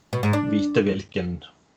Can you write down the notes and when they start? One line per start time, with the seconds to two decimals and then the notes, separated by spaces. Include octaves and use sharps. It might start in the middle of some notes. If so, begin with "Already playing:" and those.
0.13 B2
0.23 G#2
0.33 D4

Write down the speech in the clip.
vite hvilken